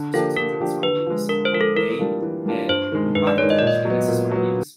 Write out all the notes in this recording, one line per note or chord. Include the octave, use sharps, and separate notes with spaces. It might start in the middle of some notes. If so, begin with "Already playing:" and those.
Already playing: D3
F3 A#3 D4 G4 A4
D3 A#4
F3 A#3 D4 G4
D3 B4
F3 G#3
D3 A#4
C5
F3 G#3 A#4
A4
E3 A#4
G3 A#3 D4 F4
E3
G3 A#3 D4 F4
G2 C5
D#3 G#3
G2 B4
D5
D#3 G#3 C#5
D#5
A#2 D5
D#5
F#3 B3
A#2
F#3 B3